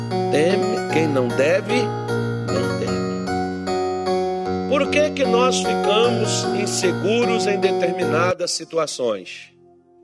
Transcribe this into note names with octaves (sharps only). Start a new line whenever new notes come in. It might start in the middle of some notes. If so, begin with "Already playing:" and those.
Already playing: A#1 A#5
F#3
F#3
D#5
F#5
A#1 G#5
D#3 A#4
A#1 G#4
A#1 A#4
F#2 D#5
C#5
A#4
C#5
F#2 D#5
F#2 F#5
F#3 D#5
F#3 C#5
F#2
F#2
F#3
F#3 A#4
G#4
A#2 F#4
D#4
A#1 F#4
A#1 A#4
F#3
F#3
A#1 A#4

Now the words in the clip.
teme, quem não deve, não teme. Por que, que nós ficamos inseguros em determinadas situações?